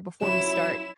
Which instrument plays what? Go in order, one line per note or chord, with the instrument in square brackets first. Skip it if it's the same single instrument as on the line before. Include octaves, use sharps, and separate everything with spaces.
[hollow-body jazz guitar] F#3 C#4 F4 [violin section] E4 [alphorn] C#5 [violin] E7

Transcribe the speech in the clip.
before we start.